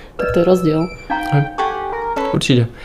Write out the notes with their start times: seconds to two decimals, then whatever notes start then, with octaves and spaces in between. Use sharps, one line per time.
0.19 B4 D5 D#5 E6
0.81 D7
1.10 D#4 F5 G5 A#5
1.58 G4 A4 F#5 G#5 C#6
1.93 A#4
2.16 C#4 A4 B4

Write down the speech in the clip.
tak to je rozdiel. Hej. Určite.